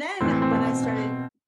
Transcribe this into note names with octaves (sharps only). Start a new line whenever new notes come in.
A2 E3 C4
C4
C4
B2
B2